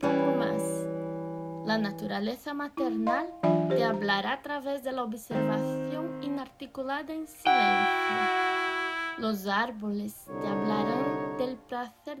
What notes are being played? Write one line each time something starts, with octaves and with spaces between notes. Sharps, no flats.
E3 G3 C#4
E4
D#5 F5 C6
E3 F#3 D4 F4 E5 G#5
G4 C5
A#5
D#3 C4
E4 F#4 F#5 G5
C2 D3 D4 D#4 C#5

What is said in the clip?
poco más. La naturaleza maternal te hablará a través de la observación inarticulada en silencio. Los árboles te hablarán del placer